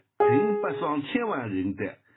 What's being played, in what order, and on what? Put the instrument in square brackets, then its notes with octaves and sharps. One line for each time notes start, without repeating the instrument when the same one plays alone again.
[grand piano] G#4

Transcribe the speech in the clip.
成百上千万人的